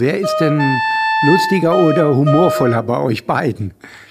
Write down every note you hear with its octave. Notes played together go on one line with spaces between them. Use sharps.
D#5
A5
D#5
D#5